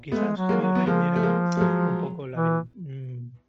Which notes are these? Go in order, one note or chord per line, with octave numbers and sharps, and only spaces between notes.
G#3 A3 B3
F#3
G#3 A#3
F#3
B3
F3 G#3 A#3
A3
G#3 A#3
A3
F#3 G#3
E3